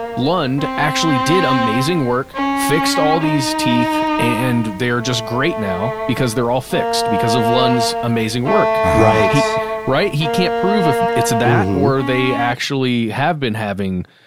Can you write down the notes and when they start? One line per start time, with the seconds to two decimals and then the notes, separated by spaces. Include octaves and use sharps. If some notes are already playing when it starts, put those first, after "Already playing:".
Already playing: A#3
0.59 C4
2.34 C#4
3.21 D#4
4.97 A3
6.71 A#3
8.46 A3
10.22 A#3
11.96 C#4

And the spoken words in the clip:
Lund actually did amazing work, fixed all these teeth, and they're just great now because they're all fixed because of Lund's amazing work. Right. He, right? He can't prove if it's that Mhm. or they actually have been having